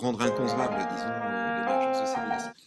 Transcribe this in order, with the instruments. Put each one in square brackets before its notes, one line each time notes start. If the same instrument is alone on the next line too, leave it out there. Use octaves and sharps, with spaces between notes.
[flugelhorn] G#3 [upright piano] G#4 C5
[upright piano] A#4 D5
D5 F5
D#5 G5
[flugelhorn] A#3 [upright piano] F5 G#5
[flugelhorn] A#3
[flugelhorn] C4 [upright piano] F5 G#5
[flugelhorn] A#3 [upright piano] G5 A#5
[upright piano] G5 A#5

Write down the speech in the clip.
rendre inconcevable, disons, euh, l'émergence de ces milices.